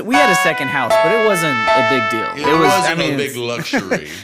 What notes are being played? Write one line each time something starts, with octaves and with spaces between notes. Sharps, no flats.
C#5 F#5 B5
B4
C#5 E5 A5
A4
E5 A5
B3 B5
C#6
F#5 B5